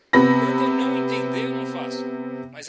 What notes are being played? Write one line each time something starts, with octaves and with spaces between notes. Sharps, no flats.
C3 B3 B5 A#6